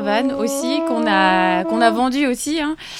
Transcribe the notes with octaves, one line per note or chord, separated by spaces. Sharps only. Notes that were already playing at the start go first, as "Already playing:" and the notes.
Already playing: C#4
E4
D#4
E4
E4